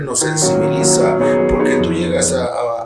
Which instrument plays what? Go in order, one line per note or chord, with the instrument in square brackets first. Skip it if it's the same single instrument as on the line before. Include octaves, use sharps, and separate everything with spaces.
[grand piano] D#3
F#3 A#3 C#4 F#4
D#3
F#3 A#3 C#4 F#4
F#3
B3 D#4 G#4 C#5
F#3
B3 D#4 G#4 C#5
F2